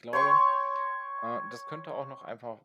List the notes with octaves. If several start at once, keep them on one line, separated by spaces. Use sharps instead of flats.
C#5 G5 C6 C#6